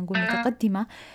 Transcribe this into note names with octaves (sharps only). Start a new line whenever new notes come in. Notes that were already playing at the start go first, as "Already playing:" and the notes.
A3
A#3